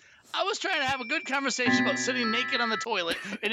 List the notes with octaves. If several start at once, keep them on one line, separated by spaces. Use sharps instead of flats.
D7
B2 C4 G#6 A6 B6
E6